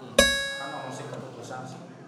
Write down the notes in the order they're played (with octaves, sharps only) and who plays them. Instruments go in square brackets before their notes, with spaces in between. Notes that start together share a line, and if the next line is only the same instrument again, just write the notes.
[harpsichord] C#5